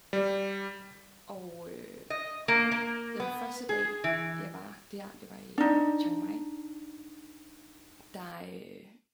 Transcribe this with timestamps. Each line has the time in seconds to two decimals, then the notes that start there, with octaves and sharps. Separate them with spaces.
0.13 G3
2.10 D#5
2.48 A#3
2.71 A#3
3.20 B3
3.69 G#4
4.04 E3
5.58 D4 D#4